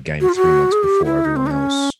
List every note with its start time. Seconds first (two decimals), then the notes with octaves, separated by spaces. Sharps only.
0.21 F#4
0.29 F4
0.36 F#4
0.72 G#4
0.84 G4
1.05 E4
1.25 D#4
1.36 C4
1.47 D#4
1.51 C#4